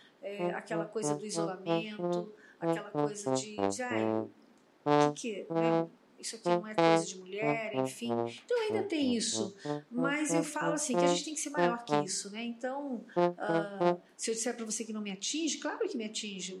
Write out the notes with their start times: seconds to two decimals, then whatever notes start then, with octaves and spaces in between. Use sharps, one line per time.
0.39 F3
0.71 E3
1.03 D3
1.35 E3
1.67 E3
1.99 F3
2.63 E3
2.94 D3
3.26 C3
3.58 G2
3.91 A2
4.86 D3
5.50 E3
6.46 F3
6.78 E3
7.42 D3
7.74 C3
8.06 A#2
8.70 A2
9.02 G2
9.33 A2
9.65 D3
9.98 E3
10.29 E3
10.61 E3
10.94 F3
11.57 F3
11.89 D3
13.16 F3
13.49 E3
13.80 F3